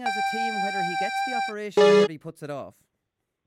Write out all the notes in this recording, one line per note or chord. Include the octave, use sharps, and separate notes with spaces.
G5
G3 G#4 D5